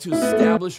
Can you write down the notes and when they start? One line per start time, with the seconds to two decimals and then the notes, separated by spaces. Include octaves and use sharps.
0.12 E4
0.22 B3
0.32 A3
0.40 B3